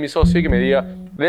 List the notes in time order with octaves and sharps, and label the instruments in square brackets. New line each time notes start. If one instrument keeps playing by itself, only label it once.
[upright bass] F3
F#3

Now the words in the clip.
mi socio, y que me diga, lee